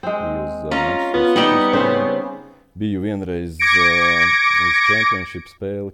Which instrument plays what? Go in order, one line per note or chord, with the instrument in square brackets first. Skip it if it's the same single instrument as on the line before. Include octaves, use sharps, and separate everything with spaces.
[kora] G#3 C4
[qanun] C#4 [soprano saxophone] F4 [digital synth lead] A#5
[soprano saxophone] B3 [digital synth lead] F4
[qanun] G3 D#4 G4 [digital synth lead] C#7
[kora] C#3 C4 C#4 [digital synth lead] C5
[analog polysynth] D6 G#6 A#6 C#7 D7